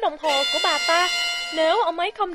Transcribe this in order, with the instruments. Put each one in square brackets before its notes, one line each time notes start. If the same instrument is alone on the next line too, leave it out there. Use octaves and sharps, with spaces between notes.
[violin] F5 B5